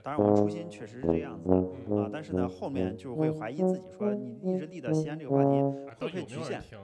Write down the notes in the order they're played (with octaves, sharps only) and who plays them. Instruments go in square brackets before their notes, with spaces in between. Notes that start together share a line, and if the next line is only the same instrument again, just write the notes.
[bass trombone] G#2
E2
F#2
G#2
F#2
F#2
D#3
F#3
G#3
F#3
D#3
C#3